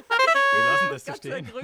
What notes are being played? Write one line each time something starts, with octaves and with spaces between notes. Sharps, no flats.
A#4
C5
E5
C#5